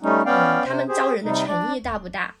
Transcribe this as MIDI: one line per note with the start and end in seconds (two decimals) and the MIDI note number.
0.03 0.22 55
0.03 0.22 57
0.03 0.22 61
0.03 0.22 63
0.26 0.64 59
0.26 0.64 61
0.26 0.64 74
0.26 0.64 77
0.26 0.64 79
0.65 0.84 48
0.65 0.84 72
0.88 1.13 67
0.88 1.13 68
0.88 1.13 72
1.24 1.44 48
1.24 1.44 55
1.24 1.44 63
1.48 1.73 62
1.48 1.73 74